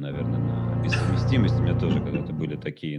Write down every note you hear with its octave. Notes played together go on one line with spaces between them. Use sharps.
A#1 F2 A#2 D3 F#3 C4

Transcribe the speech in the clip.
наверное, на обисовместимость. У меня тоже когда-то были такие